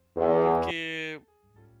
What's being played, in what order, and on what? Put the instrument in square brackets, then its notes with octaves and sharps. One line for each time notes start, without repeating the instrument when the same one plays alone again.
[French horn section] E2